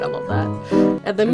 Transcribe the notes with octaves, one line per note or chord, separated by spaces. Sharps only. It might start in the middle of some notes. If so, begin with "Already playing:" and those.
Already playing: B4
G#2
D#3 G3 B3 D#4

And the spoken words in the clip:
I love that. And then Mhm.